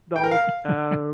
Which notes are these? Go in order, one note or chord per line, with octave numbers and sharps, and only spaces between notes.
G5
A#4
F5